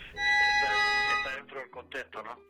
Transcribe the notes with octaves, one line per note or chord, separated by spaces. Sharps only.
G#5 B6
G#4 D#6 B6